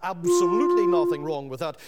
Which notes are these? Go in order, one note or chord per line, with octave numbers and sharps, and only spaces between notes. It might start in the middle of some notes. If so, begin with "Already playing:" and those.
F4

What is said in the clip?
Absolutely nothing wrong with that.